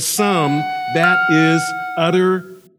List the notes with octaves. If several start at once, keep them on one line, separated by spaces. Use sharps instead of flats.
F#5
F6